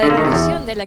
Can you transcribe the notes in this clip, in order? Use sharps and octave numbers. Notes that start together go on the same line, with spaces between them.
D3
A#3
D#3
C3
E2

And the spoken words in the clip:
decoración de la